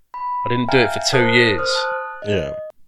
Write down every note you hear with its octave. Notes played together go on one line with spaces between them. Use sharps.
B5
E5 F5 G5 G#5 A#5 F6
A#4 C5 A5 D#6 F#6
C5 D#6 F6
A5 F#6
D#5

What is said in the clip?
I didn't do it for two years Yeah.